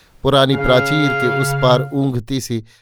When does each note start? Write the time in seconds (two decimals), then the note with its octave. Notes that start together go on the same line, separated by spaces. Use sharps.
0.53 C#3 F5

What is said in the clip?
पुरानी प्राचीर के उस पार ऊंघती सी